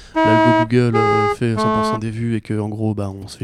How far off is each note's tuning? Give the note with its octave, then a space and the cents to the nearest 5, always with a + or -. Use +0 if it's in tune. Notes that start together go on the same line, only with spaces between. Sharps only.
E4 -45
G#4 -20
A3 -20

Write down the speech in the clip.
l'algo Google euh, fait 100% des vues et que en gros, bah, on se fait